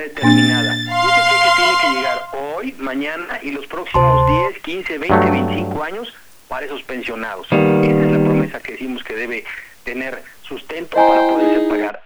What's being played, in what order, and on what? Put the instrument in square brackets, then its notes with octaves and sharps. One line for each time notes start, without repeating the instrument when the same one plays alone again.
[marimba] A#2 A#3 D4 [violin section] A6
[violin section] F5 C6
[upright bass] D2 C3 [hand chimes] C5 A5 C6
[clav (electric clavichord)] G2 F#3 A3
[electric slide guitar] D#3 G3 A#3 B3
[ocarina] E4 [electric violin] C5 G5 [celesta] D#5 G#5 A#5
[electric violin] D#4 G#4